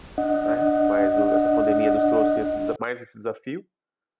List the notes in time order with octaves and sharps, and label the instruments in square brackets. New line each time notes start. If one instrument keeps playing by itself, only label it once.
[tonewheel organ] D4 D#5 F#5